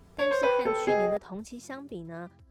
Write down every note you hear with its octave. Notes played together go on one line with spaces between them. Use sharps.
C#5
C5
B4 G5
A4
G#4 D#5